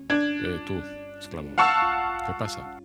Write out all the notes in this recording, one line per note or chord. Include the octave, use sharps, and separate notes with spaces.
D4 G#6
F5 F#5 A5 C#6 E6